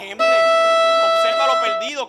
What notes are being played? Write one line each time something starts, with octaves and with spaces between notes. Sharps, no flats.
E5
E5